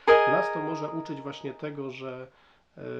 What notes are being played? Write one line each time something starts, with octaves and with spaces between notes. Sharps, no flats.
G#4 A#4 D#5 G#5